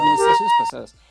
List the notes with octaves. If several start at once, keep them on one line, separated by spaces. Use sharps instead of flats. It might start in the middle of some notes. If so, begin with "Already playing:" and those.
Already playing: A#5
G4 A#4